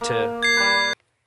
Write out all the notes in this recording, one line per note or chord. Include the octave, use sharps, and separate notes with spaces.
A#3
G#6 C7
G3 B4